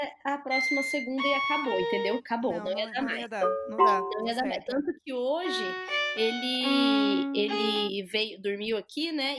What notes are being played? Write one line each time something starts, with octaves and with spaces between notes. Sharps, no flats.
C7
C#6
A#4
A4 C#5
F4 G4 F#5 A#5 C6
F#4
D5
F#5
C#4
G#4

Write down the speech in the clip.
a próxima segunda e acabou, entendeu? Acabou, não, não ia dar não mais. Ia dar, não dá. Não ia tá dar mais. Tanto que hoje ele ele veio, dormiu aqui, né?